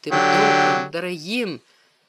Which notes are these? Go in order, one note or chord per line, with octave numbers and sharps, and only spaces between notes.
D3 F#3 G4